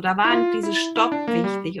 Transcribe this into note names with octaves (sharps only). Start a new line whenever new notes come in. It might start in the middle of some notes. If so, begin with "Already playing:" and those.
E4
F4
E4
E4
D4
A#3
G3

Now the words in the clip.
Da war diese Stopp wichtig.